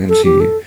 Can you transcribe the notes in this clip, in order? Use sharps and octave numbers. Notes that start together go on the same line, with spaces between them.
A4
G4
A4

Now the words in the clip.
kan man sige